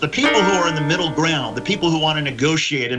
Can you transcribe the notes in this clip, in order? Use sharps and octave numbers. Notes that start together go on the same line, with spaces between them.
D4 D#4 A#4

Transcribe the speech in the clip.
the people who are in the middle ground, the people who want to negotiate and